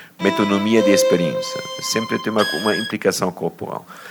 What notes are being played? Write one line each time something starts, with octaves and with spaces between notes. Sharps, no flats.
E4
C5
C6
G#6